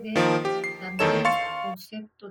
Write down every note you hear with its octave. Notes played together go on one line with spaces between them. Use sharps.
D#3 F3 A#3
G4
C7
E2 D#3 D#4 A4 C#5 E7
F5 C6 C#6 A6 C#7